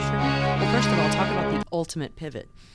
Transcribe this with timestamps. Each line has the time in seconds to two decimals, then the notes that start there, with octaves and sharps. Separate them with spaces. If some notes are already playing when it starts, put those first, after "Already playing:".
Already playing: C#2 C#3 G#3
0.19 C#4 F#4
0.58 D#4 G#4